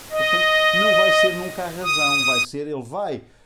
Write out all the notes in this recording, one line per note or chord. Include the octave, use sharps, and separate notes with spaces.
D#5
D#6